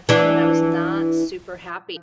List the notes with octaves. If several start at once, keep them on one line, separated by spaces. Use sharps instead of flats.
E3 D4